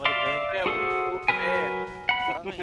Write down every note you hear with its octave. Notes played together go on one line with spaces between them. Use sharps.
D5 E5 F5 C6 D6
F#4 G#4 A4 C5 F#5
F#3 F#4 A#4 B4 G#5
F#5 B5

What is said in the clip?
orgânico. É, sabe? o, o- é. Exatamente.